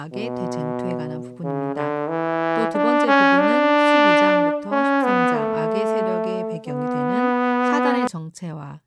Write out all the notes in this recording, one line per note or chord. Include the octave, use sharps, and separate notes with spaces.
B2
C#3
D3
E3
D4
C#4
D4
C#4
B3
A3
B3